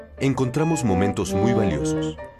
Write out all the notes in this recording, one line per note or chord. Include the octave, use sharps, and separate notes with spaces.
G#5
B3
G3
D#3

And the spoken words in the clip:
encontramos momentos muy valiosos,